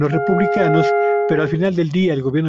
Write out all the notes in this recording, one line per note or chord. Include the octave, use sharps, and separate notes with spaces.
G#4 F5